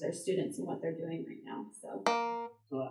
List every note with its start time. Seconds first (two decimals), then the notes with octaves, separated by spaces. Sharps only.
2.06 A#3